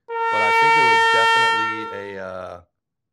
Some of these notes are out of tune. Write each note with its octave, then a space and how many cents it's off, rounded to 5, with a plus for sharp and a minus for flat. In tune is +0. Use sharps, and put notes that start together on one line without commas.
A#4 -40